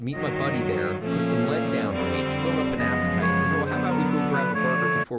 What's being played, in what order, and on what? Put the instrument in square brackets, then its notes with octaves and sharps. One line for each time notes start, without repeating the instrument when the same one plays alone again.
[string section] G2 D#3 F#3 [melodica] D#5
[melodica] D#5
[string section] A#2 F3 A3 C#4
F2 D3 G3 C4
[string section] F#2 C#3 F3 G#3 B3 [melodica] D#5
[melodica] C#5
[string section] D3 F#3 B3 [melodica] C5
[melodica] A#4
A4
B4
[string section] D3 F3 A3 [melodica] C#5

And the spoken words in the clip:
meet my buddy there, put some lead down range, build up an appetite. He says, Well, how about we go grab a burger before